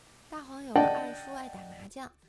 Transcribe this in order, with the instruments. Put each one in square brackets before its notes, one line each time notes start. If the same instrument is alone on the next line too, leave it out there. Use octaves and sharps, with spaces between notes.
[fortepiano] D5 D#5 F#5 G5 A5